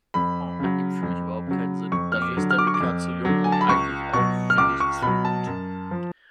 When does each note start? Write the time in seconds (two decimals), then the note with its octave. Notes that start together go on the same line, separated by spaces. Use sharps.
0.14 F2 B5
0.59 C#3 F#3
1.03 F2
1.47 C#3 F#3
1.92 F2 C#6
2.12 F6
2.22 D6
2.37 D3 F#3
2.51 F6
2.59 D6
2.67 C#6
2.74 D6
2.81 F2
3.25 D3 F#3
3.44 G#5
3.52 A5
3.61 B5
3.69 C#2 C#6
4.13 B2 F#3 C#6
4.50 F6
4.58 C#2 D6
4.80 C#6
5.02 B2 F#3 B5
5.25 A5
5.47 F#2
5.91 F3